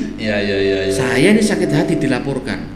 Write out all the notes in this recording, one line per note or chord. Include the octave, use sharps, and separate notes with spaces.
E5
G4
G4
E5
C5
C5
E5
G4
D#4
D#4
E5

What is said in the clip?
Iya, iya, iya, iya. Saya ini sakit hati dilaporkan.